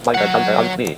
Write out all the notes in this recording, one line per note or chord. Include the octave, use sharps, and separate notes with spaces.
F#3 F#5